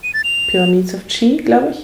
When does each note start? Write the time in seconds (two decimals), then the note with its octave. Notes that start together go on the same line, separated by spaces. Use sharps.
0.04 D#7
0.14 A6
0.24 F7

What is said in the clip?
Pyramids of Chi, glaube ich.